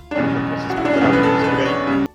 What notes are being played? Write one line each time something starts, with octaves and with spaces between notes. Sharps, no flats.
D4
F#1 E2 B2 G3 C#4
F#4
E4
D4
C#4
F#1 E2 B2 G3 B3
B4
A4
A4
B4
C#5
C#3 G3